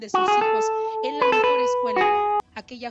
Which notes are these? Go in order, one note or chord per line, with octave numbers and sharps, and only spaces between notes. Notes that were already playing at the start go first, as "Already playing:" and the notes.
F#4
G#4
A4
B4
A4
B4
F#4
G#4